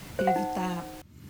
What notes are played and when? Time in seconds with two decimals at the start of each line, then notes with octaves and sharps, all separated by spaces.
0.19 C5
0.27 F#5
0.36 D#4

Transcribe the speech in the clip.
evitar